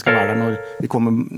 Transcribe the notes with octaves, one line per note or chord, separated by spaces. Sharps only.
A4 A#4 C#5 F5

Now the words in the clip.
skal være der når vi kommer